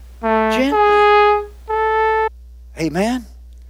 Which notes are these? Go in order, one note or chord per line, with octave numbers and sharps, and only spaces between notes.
A3
G#4
A4